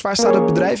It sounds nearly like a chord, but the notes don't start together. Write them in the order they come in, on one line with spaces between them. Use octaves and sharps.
A#3 A#4 G#4 C#5 C#4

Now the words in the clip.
Waar staat het bedrijf?